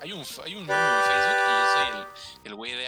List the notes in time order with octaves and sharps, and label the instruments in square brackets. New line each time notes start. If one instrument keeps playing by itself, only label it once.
[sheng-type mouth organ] G4 B4 D5